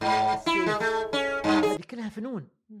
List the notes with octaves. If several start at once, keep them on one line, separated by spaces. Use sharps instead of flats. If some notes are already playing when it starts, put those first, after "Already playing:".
G#2
E4
G#3
A3
C#4
G2
G#4